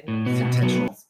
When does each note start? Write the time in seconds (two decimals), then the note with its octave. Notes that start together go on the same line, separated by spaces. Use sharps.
0.08 A2
0.26 B2 B3
0.44 B2
0.63 F#3 B3